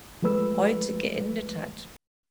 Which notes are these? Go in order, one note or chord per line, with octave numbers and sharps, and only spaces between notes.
F3 G#3 A3 B4 E6